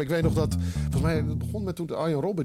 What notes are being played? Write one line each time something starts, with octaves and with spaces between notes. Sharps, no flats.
C2 F2 G#2 B2
F2
D2
D#1 B1 E2
E2 A#2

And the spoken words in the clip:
Ik weet nog dat... Volgens mij, het begon met toen de Arjen Robben...